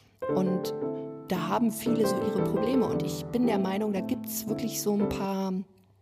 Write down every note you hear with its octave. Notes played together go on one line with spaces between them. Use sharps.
C5
D3 A3 D4 A4
G4 C5
A4
D3 C4 E4 A4
D3 A3 E4
C3 E3 A3 D4 A4
G4 C5
A4
E2 E3 G3 A4
G4 C5
A4
E2 D3 G3 D4
A2 E3 A3 C4 E4 G4
A2 A3 C4 E4
D3 C4 E4
D3 G3 C4 A4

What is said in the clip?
Und da haben viele so ihre Probleme. Und ich bin der Meinung, da gibt's wirklich so ein paar, ein